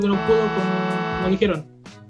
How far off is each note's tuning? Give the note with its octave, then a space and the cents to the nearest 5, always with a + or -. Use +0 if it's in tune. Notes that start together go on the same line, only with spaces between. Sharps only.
E3 +15 A3 -5 F#4 +25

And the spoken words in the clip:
que no pudo, como, como dijeron.